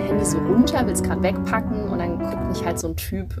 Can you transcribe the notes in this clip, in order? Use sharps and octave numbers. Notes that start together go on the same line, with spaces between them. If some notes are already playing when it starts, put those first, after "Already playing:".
Already playing: B2 G3 D4
D3
D3
B3
D4
F#3
F#3
G3
C#4
B2
B2
G3
C#4
E4
B2
A3